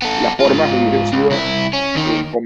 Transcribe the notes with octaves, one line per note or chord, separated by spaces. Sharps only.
B3 A4
G#2 F4
C#2
C2 E4
C#4
D#2 D#3